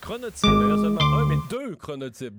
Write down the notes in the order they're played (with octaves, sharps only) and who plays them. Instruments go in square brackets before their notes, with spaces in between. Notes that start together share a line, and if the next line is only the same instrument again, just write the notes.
[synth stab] G#1 D6 [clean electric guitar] G#3
[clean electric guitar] D2 [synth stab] C6 D6